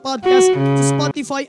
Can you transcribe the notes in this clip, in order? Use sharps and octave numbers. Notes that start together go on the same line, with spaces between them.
F#4
C#3